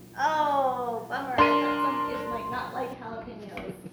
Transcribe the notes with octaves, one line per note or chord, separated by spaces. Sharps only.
D4 A#4 C6 D#7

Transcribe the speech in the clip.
Oh, bummer. I thought some kids might not like jalapenos.